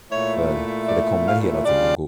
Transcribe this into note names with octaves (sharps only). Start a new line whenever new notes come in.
A#2 A3 E4 C#5
D5
F5
C#3 G3 D4 F4 D5